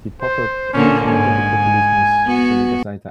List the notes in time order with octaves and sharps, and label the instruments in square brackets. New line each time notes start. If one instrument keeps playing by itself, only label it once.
[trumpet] C5
[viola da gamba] A#2 D3 A#3 [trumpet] C#4
[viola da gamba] G#2 [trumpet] G#5
[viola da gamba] B3 F#4